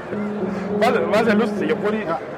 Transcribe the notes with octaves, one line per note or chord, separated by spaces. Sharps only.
G#3
F#3
G#3
F#3
A3
G#3
F#3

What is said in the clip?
war, war sehr lustig, obwohl, die, Ja.